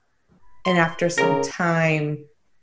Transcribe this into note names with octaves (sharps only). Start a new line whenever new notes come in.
C6
C#3 A#4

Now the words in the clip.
and after some time